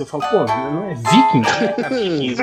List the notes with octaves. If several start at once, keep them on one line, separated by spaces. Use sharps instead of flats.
D5 F#5 D#6
E4 A4 G5 C#6
G#4 E5 A5 C6
A#4 D5 G5 G#5
G5